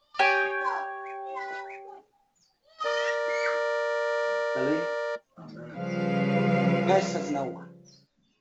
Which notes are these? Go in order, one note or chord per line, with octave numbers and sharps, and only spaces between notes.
G4 C#5 G5 G#5
A#4 D5
C#3 F3 G3 B4 F5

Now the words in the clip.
Haleluya. pesa zinaua